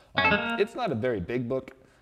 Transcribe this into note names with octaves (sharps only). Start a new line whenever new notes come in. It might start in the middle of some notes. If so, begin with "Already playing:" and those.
C#4
A4
G#3
A#3